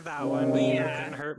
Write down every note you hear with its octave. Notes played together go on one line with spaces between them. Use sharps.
C3 D#3 C#4